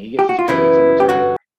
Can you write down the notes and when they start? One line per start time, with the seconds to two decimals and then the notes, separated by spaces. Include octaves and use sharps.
0.19 G4
0.29 F#4
0.39 F4
0.48 F#2 C#3 E3 G3 B3 E4
1.00 G4
1.09 G2 D3 F#3 F#4